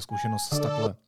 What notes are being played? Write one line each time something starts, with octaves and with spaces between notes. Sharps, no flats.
G#5
D3 A4 D5